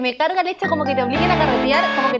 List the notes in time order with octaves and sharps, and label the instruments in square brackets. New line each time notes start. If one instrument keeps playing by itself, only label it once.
[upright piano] G1 A#6
[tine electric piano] G5
[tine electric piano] D2 D3 [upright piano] A3 [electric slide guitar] E4 F#4 G#4
[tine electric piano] A1 C4 C5
[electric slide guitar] D3 C#5 [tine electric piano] C#6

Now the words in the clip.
me carga el hecho como que te obliguen a carretear, como que,